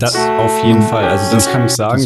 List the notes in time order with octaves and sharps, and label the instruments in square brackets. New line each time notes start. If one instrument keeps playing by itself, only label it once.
[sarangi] A3 [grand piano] F#4
[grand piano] A4
[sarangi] C#4 [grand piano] G4
[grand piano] F#4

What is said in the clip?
Das, auf jeden Fall. Also das kann ich sagen.